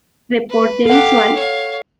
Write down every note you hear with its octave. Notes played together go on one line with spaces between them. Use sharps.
B4
G4 A4 F5 F#5
C#5 F5